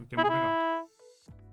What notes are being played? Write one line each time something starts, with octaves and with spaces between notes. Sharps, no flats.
E4
G#4
E4